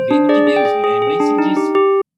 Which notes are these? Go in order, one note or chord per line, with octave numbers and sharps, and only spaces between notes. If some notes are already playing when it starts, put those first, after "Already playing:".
Already playing: C5
D4
G#4 D5
G#4
G5
G#4
G#4
G#4
D4
D#4
G4
G4